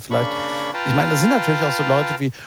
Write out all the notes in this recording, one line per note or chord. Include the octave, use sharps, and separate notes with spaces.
C#3 A#3 D4 B5 C#6
F4 B4 F5 G5 A5 A#5